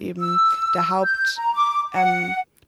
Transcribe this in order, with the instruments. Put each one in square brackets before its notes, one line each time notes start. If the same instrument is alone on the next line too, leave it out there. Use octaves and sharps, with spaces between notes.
[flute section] E6
G6
A#5
D6
F#5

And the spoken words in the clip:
eben der Hauptpunkt ähm,